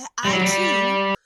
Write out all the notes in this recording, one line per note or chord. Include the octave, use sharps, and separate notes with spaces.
G3
F#3
G3